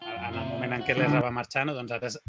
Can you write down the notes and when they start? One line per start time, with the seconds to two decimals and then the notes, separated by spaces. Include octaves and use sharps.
0.02 F4
0.16 F#2
0.32 C#3 C4 E5
0.79 F#4 F#5
0.97 D3 G#3 C#4 E4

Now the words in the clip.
en el moment en què l'Ezra va marxant, doncs ara